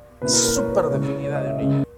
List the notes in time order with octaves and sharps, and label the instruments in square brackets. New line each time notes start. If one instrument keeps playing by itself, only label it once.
[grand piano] B2 A#3 E4 B4
A#4
A#4
C#5
B4
C#3 G#3 C#4 E4 C#5
C#5
D#5
E5
C#3 G#3 C#4 E5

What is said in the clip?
súper definida de un niño.